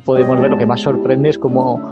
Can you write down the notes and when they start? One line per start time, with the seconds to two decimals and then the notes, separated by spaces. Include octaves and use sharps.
0.15 G3 C4 G4 C#5 D#5 G5
0.38 G#3 B3 F4 A5
0.90 E4 G4
1.48 A3 C#4 D4
1.75 E5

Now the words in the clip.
podemos ver, lo que más sorprende es como